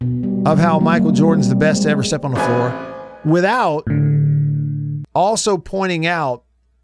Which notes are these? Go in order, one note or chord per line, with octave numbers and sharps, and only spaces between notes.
B2
G3
F#3
A#3
G3
G3
C4
G#3
A1 C4 B4 G#5
A2 D3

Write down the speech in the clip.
of how Michael Jordan's the best to ever step on the floor without also pointing out